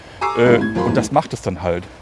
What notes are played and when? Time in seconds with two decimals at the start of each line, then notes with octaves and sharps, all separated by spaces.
0.21 G#5 A#5 C#6 D6 E6 C7
0.46 G2 A#2 D3 G#3 E4 F4
0.61 A2 G#6
0.75 F2 F#3 F4 A#4 B5 C6
0.88 D#2 G#2 E3